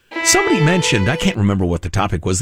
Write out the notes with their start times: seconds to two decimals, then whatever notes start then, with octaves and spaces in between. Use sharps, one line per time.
0.12 E4
0.47 A4
0.81 B4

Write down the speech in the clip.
Somebody mentioned, I can't remember what the topic was.